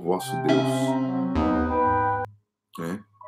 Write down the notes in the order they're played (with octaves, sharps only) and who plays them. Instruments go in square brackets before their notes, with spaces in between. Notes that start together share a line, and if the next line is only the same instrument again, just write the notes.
[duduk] C3 [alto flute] G5
[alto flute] C4 [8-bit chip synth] C#4 E5
[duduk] F#3
[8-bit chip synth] D#2 [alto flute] B3 [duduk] D#4
[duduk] B4 [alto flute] G5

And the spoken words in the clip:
vosso Deus. Né?